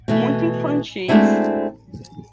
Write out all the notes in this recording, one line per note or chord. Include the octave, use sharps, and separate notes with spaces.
B2 E3 A3
G#3 A3 C4 D4 E4 F#4